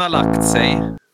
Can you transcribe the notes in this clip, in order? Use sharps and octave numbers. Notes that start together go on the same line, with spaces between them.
A1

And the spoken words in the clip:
har lagt sig